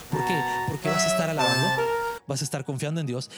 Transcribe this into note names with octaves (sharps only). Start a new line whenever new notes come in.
B2 F#4 A5 A#5
F#3 E5
C3 A5
A#4